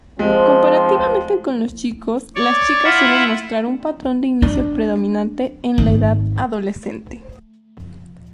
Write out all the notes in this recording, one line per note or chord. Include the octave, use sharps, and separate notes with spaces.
F3 G#3 C4
C#5 D5
E4 F4 E5 F#5
D4
G#1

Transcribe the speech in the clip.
Comparativamente con los chicos, las chicas suelen mostrar un patrón de inicio predominante en la edad adolescente.